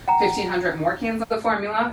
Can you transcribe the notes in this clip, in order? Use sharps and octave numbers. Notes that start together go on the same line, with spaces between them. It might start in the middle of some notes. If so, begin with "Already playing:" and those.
F#5 G5 A#5